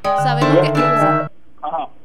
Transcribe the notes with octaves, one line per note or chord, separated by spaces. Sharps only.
G#3 D5 G5 D#6
D3
D#3 D4 E4 A4 C5
D4 G#4 E5 A5
D#3